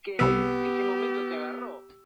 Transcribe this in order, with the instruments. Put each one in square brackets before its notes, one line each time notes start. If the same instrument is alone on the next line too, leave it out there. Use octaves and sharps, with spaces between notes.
[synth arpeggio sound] C2 C3 B4 [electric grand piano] B3 E6 [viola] G4